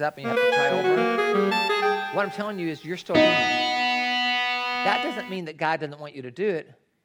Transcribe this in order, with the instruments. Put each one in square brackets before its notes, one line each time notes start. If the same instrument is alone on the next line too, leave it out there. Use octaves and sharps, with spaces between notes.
[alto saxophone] A#3
B4
G#5
F#3
F#4
A#3
G#4
G3
A5
G#4
G5
[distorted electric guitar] B3 [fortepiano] D#4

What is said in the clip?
up and you have to try over. What I'm telling you is you're still human. That doesn't mean that God doesn't want you to do it.